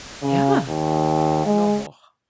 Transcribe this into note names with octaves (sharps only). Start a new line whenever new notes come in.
C#3
D#2
G#3